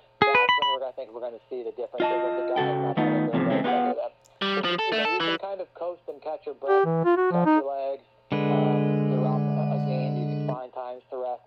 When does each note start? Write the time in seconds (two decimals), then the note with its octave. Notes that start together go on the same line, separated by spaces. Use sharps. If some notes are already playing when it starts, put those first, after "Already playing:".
0.22 G#4
0.35 B4
0.49 B5
0.62 B5
2.00 F4 D#5 A5
2.56 C#3 F#4 A4 G5
2.97 D#3 A3 B3 D#4 F4
3.33 E2 A2 C3 F3
3.50 C#3 E3 G#3 A3 C4
3.64 B3 D#4 F4 G4 G#4 F#5
4.42 G3
4.64 F3
4.79 A4
4.92 A3
5.05 A4
5.20 E3
6.68 G4
6.86 E3
7.05 F4
7.17 F#4
7.31 F3
7.46 D#4
8.32 D3 G#3 B4